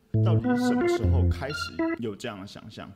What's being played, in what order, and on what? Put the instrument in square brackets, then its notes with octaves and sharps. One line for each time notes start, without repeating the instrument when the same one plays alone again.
[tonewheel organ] A2
B3
F4
F2
F6
E4